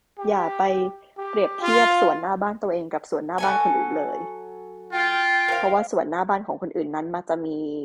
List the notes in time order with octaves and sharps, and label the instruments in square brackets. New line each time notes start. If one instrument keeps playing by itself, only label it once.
[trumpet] G4
G4
F4
[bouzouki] F#3 A4 G#5
[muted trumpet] F4 [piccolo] G5
[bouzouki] A#4 C5 F5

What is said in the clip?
อย่าไปเปรียบเทียบสวนหน้าบ้านตัวเองกับสวนหน้าบ้านคนอื่นเลยเพราะว่าสวนหน้าบ้านของคนอื่นนั้นมันจะมี